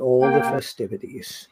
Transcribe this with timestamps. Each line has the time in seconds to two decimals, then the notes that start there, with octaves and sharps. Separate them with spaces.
0.21 A#3 G5
0.44 C3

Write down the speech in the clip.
all the festivities.